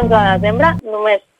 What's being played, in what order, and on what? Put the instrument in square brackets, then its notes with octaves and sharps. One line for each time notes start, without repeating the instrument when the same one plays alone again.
[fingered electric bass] G#1 G#2 F3 A#3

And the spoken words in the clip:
11 de desembre, només